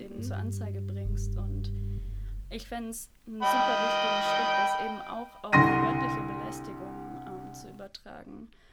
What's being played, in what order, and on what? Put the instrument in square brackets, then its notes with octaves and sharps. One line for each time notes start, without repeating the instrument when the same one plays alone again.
[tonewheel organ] G2
[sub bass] F1
[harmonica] D#5 G5 B5
[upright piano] C2 D3 C6 A#6 D#7